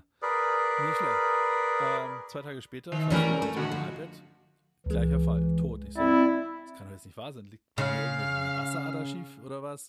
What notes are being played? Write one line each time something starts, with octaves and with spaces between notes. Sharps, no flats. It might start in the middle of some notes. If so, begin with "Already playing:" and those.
G#4 A#4 B4 D5
D#3
E3 G3 A3 C#4 A#4 B4
A3
D3 F#4
F3
C#2 E3 G#3
C4 E4 D5
C#3 F5